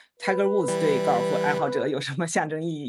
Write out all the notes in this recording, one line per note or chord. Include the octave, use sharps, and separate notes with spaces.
B4
E3 G3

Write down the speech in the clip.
Tiger Woods 对高尔夫爱好者有什么象征意义？